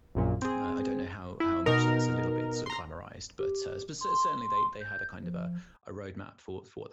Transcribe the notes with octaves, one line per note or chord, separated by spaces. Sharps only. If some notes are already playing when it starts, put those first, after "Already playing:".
A#1 F#2 A#2
C4 G#4
E4
B2 D#4 A#4
A#5 C6
G4
C6
G6
F3